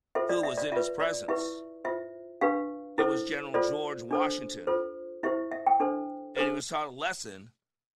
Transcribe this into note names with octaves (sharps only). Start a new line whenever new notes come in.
F4 A4 C5 E5
D5
E5
D5
F4 B4 E5
D5
E4 G4 B4 E5
F4 C5 E5
D4 G4 B4 F5
E4 A4 C5
F4 A4 C5 D5
D4 A4 C5
F4 A4 C5
E4 G4 C5 E5
E5
G5
D4 A4 C5
D4 A4 C5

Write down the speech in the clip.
who was in his presence. It was General George Washington. And he was taught a lesson